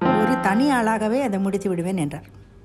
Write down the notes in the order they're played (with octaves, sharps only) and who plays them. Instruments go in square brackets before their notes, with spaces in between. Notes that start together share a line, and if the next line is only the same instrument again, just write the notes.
[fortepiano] F3 C4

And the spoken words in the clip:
ஒரு தனி ஆளாகவே அதை முடித்து விடுவேன் என்றார்.